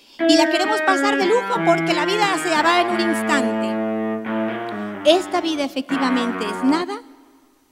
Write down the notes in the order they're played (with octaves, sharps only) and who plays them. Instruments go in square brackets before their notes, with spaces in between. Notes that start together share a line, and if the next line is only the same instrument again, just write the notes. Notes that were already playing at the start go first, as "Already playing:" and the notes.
[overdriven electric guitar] E4
D#4
D#4
C#4
G3
E3
F3
D#3
A#2
A2
A2
A#2
G#2
G2
F2
F#2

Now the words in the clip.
Y la queremos pasar de lujo porque la vida se va en un instante. Esta vida efectivamente es nada